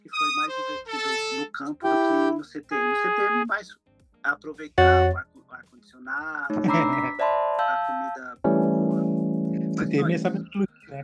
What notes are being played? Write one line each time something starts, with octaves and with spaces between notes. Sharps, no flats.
D#6
C5
A4
E4 G4 G5
G#4
F2 F#4 C#5 A6
A3 D#4 C#5
D4 A#5 B5 D6 E6 C7
B6
C5 D5 E5 A5 B5 C6
F5 A5 E6 G6
E3 G3 A3 C#4